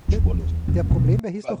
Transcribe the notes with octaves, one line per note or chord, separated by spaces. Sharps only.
E2
E2
F#2
B2